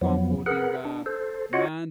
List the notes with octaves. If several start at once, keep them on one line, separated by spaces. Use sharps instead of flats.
F2 F3 F#3 B3
G#4 A#4 B4 F#5
D4
A4 C5
F4 F#4 C#5 D#5 F#5